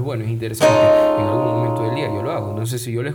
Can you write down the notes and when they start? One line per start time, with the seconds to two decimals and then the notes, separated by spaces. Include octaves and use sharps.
0.60 G#3 C#4 D#4 F4 A4